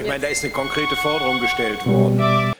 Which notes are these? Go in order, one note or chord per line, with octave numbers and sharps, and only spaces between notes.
C7
F#5 C#6
B2 G3
D5 E5 D6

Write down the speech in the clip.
ich meine, da ist eine konkrete Forderung gestellt worden